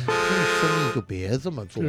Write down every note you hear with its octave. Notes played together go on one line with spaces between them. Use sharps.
F3 G#3 A4 D#6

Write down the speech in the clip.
这生意就别这么做了。